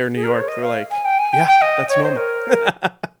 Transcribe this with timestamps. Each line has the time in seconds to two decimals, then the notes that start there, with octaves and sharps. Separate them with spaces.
0.15 G#4
0.23 A#4
0.32 C5
0.40 C#5
0.48 D#5
0.63 F5
0.91 G#5
1.05 G5
1.19 G#5
1.33 G5
1.47 G5
1.61 D#5
1.89 C#5
2.03 C5
2.17 A#4